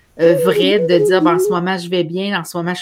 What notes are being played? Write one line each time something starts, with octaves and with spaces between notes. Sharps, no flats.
B4
C#5
B4
A#4
G#4
C#4
G#4
B4
A#4
G#4
F#4
D#4
F4
F#4
G#4